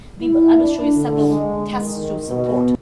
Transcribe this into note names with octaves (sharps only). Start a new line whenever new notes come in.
E4
D4
D3
G#3
D#3
B2